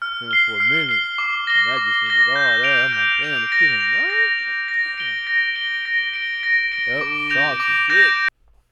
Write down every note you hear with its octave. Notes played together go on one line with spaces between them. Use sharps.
F6
C7 G7
F6
C7 G7
D6
A#6 G7
D6
A#6 G7
G6
D7 F7
G6
D7 F7
A#6
F7
A#6
F7
A#6
D7 G7
A#6
D7 G7
A#6
D7 G7
A#6
D7 G7
D6
G6 A#6 D7 F7
D6
G6 A#6 D7 F7